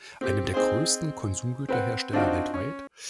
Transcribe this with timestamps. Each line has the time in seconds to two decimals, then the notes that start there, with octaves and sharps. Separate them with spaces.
0.21 C4 G4
0.54 C4 D#4 G#4 C5
1.69 C4 B4 F#5
2.13 C4 D4 D#4 F4 F#4
2.54 C#4